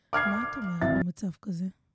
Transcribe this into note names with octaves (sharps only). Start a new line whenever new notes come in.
D6 F6 G#6 C7
G#1 E3 E5 A6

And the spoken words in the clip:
מה את אומרת במצב כזה?